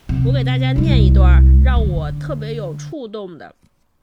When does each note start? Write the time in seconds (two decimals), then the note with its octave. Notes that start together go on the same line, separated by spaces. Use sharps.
0.09 C3
0.76 C2 G#3
1.76 D3